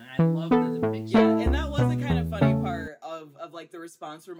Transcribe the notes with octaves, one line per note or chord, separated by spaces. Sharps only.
E3
B3 A4
A2
A3 E4 A4
C#2
B2 B3
E2
C#3 A3 C#4 A4